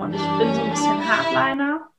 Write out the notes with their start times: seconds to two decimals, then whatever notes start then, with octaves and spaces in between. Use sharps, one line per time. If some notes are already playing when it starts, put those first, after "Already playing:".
Already playing: F#2 E3 G3
0.12 D4
0.42 C#4
0.71 D4
1.01 E4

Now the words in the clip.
Und ich bin so ein bisschen Hardliner.